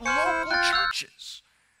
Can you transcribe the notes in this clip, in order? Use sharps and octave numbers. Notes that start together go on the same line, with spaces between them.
C5 G#5 C6 C#6 F6 C#7
E4 C5
F4 G5 F#6 A6
F5 E6 F6 G6